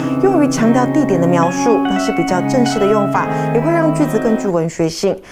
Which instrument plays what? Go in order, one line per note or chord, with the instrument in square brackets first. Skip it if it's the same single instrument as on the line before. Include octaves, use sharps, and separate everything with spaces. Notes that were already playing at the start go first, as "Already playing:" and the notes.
Already playing: [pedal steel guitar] C#3 E3 C4 D#4 A5
C#3 F#3 C4 D#4
F#3 C#4 G#5
F#5
E5
F#5
C#3 G#3 D#4
F#5
E5
D#3 A3 C4 D#4 G#4
E4
F#3 C4 D#4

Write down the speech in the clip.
用于强调地点的描述，那是比较正式的用法，也会让句子更具文学性。